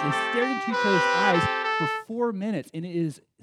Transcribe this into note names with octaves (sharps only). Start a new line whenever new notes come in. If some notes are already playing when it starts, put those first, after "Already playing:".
Already playing: A3 C4 G4
A4
G4
C4 G4 B4
A4
A4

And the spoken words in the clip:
They stared into each other's eyes for four minutes, and it is